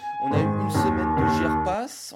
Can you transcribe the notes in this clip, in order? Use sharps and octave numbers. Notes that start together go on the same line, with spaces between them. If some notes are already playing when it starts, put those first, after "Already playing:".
Already playing: G#5
G#2 D#3
D#2 D#3
D#2 D#3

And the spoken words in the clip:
On a eu une semaine de GR Pass,